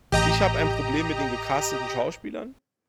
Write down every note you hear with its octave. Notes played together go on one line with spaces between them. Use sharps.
A1 G4 D#5 A#5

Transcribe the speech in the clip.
ich habe ein Problem mit den gecasteten Schauspielern.